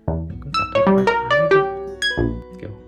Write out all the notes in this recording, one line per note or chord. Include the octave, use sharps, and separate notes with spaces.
E2
E6
C#5
G3
A#4
D5
G4
G#6
A#1